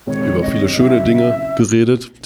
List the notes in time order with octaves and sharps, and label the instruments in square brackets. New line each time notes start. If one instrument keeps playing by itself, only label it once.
[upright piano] C3 D#3 G#3 C4 [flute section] C#5
[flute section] D#5
[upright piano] C#3 F#3 C4 E4 [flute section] E5